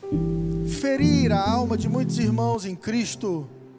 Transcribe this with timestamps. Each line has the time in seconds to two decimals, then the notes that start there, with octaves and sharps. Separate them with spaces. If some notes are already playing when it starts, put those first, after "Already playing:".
0.12 G1 E3 D4
0.99 D#1 F2 E3 A#3
1.46 F#2 G3 A3 B3
1.83 C3 E3 G#3
2.23 A#2